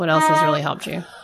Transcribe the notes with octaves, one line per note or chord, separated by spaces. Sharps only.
D#4 D#5
D#5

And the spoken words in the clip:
What else has really helped you?